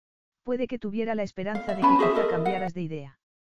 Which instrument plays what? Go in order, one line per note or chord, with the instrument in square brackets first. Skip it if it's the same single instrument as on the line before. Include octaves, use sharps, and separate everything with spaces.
[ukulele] F5
E5
C#4 B4 A5 B5
F#4 G#4 C5 E5
A4 A#4 D#5
F#5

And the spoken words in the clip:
Puede que tuviera la esperanza de que quizá cambiaras de idea.